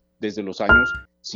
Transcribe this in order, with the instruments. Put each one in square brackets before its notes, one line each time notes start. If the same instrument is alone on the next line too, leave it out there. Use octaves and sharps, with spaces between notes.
[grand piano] F6